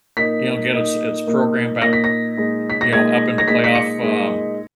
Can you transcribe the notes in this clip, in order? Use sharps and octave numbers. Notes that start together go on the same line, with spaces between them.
A#2 A#3 D#4 B6
A#2 A#3 D#4
A#2 A#3 D#4
A#2 A#3 D#4 A#6
B6
A#6
A#2 G#3 D#4
B6
A#6
A#2 G#3 D#4 G#6
A#6
A#2 G#3 D#4 B6
B6
C#7
A#2 G#3 D#4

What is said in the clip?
you know, get its, its program up, you know, up into playoff, um,